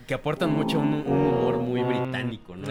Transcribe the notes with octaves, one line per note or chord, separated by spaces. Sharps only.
C3 E3 A3 C#4
E2 C#3 F#3 A#3
B2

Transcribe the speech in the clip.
Que aportan mucho un, un humor muy Mm, británico, ¿no?